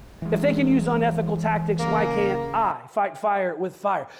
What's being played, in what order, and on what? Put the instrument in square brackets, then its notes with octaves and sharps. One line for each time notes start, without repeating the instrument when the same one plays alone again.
[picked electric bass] E3 G#3
[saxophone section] C#3 A#3